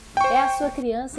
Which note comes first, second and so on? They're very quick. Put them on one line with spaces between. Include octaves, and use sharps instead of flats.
G5 C#6 C5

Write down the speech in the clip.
É a sua criança